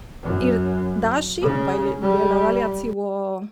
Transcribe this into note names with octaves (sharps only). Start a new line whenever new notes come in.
F#2
C#3
G3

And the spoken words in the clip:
ir daži vai liela daļa dzīvo